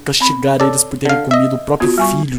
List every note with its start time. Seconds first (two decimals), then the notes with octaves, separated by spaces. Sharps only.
0.20 C4 B5
0.60 A4 C#5 D5
1.05 D3 F5
1.31 D#5 E5
1.80 B3 F4 F#4
1.98 G3 G#5 C#6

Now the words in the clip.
castigar eles por terem comido o próprio filho